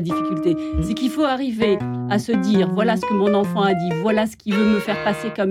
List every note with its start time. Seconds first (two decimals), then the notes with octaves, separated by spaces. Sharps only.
0.10 D#4 D6
1.62 G#3
1.80 B2
2.34 C4
2.54 F#3
3.03 B4
3.27 D5
3.44 F3
3.70 F5
3.91 A#4
4.09 B4
4.51 A#4 C#5
4.88 D#3 F4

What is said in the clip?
difficulté. Mm. C'est qu'il faut arriver à se dire, voilà ce que mon enfant a dit, voilà ce qu'il veut me faire passer comme